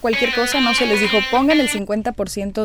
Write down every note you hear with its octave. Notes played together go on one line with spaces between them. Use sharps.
C#4
C4
B3
C4
C#4
B3
C4
D4